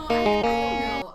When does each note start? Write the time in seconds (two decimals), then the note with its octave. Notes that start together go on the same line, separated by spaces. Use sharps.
0.10 A#3 D#4
0.26 G#3
0.43 A#3 C#4